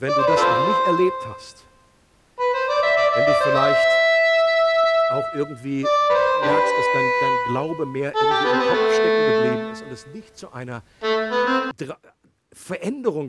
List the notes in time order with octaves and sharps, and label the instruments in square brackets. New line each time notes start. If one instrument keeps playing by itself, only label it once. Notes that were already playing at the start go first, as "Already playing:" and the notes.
[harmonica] D5
C5
B4
F4 A4 C5
B4
C5
D5
E5
D5
E5
D5
C5
E5
D5
B4
C5
D4 G4 B4
A4
G4
B3
C4
B3
A3
A3
B3
C4